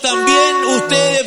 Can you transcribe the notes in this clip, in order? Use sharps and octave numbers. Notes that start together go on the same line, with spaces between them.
F#4
D4
E3